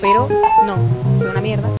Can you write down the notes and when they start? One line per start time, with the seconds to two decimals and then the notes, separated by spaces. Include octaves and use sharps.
0.04 B5
0.18 G#2
0.30 G#4
0.43 A5
0.58 A#4
0.76 A#2
0.91 B2
1.05 C2
1.21 A#4
1.36 B2
1.50 C2
1.64 G#2